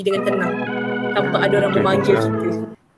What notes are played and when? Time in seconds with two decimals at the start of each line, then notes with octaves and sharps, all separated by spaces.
0.11 E5
0.15 B2 G#3 B3 D#5
0.32 E5
0.49 G#5
0.67 B2 G#3 B3 F#5
1.17 C#3 G#3 B3
1.66 C#3 G#3 B3 E5
1.84 C#5
2.01 B4
2.17 A2 E3 A3 A4
2.34 G#4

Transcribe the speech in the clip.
dengan tenang. Tanpa Ah. ada orang memanggil juga. kita.